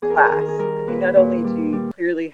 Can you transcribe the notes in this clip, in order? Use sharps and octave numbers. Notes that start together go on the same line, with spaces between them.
E2 G#4
A#4
G#4
A#4
D#3 G#4
A#4
G#4
G3 A#4
A#2 B4
A#2
G3
G3